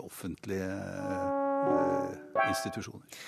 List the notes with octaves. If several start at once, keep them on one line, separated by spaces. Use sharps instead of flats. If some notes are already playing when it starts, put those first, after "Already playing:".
C#4
D4 F#4
C#5 E5 G5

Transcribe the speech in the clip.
offentlige institusjoner.